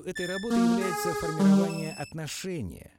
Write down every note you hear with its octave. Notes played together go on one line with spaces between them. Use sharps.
A6
A#3
G#4
G3
E7